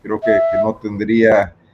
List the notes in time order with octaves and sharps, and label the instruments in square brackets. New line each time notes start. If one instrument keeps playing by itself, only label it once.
[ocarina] E5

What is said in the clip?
Creo que, que, no, tendría,